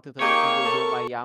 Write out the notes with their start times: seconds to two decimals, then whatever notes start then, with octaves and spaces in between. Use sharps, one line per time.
0.21 A#3 D#4 G4 G#4 C#5 C#6
0.64 A4 A#4